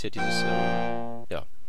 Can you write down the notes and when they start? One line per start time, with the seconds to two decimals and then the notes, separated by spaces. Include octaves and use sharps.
0.18 A#2 F3 G5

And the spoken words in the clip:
hier dieses, ähm, ja,